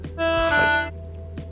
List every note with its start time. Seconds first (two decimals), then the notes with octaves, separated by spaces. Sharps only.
0.18 E4
0.50 D4